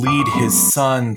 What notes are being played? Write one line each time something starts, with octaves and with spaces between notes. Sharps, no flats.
D6
C#6
F#2 C#3 G#3 B3 B5